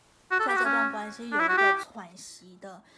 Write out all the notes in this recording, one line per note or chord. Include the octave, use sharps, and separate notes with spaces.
F#4
A4
G4
F#4
C#4
D4
E4
F#4
G4